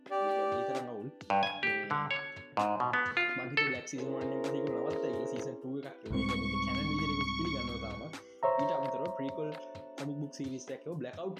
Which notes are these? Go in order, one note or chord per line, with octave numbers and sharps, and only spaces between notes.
G4 D5
G2
G#5
G4
D3
C#5
G#2
B2
B3
F4
A4
C#4 E4 G#4 A#4 C5
C2 G#2 C4 C#6
C5 C#5 E5 A#5